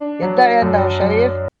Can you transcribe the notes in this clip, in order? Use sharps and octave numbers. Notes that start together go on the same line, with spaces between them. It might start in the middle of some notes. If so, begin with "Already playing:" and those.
Already playing: D4
F#3
F#2
F#2